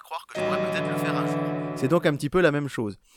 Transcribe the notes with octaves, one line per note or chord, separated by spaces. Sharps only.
A1 D#3 F#3 G3 D#5
D3 E3